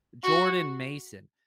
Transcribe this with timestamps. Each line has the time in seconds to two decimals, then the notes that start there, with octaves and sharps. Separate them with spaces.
0.24 F#4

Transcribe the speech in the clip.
Jordan Mason,